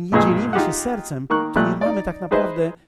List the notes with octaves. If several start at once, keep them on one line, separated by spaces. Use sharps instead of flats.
B1 G2 A#2 G#3 G#4 E6
D#4 F4 G4 G#4 F#5
D#3 A#3 C#6 F#6
A#2 G3 A3 F#6
D#4 D5
D#4 G#4 B4 C5 D#5 E5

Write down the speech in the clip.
nie dzielimy się sercem, to nie mamy tak naprawdę,